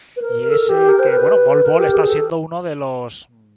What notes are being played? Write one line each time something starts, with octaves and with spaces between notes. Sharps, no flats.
B4
A#4
A4
G4
A#4
C5
B4
A#4
G4
G#4
A4